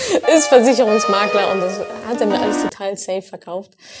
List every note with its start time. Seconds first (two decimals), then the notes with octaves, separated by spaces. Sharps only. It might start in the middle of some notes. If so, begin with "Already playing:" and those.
0.23 D5 F5 G#5
0.88 D5 D#5 F5
1.03 A#4 D5
1.19 G#4 B4
1.35 F#4 A#4
2.15 D4
2.30 B3 D#4
2.46 D4 F4